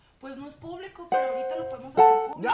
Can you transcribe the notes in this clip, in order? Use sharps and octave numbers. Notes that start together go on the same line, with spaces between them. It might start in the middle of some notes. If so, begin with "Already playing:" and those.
C5 F#5
A4 F#5 A5